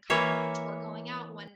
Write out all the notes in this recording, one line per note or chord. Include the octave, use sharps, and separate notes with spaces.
E3 A#3 C#5 E5